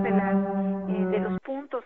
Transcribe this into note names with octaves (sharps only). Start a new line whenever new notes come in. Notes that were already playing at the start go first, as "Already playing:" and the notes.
Already playing: G3
F#3